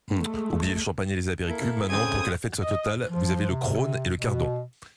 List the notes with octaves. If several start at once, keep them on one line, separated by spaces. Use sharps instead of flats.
G#3 A3
A#3 E4 A4
C#3 C4 A4 D#6 G#6
D#5
F3
C3
B2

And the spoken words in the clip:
Hmm. Oubliez le champagne et les apéricubes. Maintenant, pour que la fête soit totale, vous avez le crône et le cardon.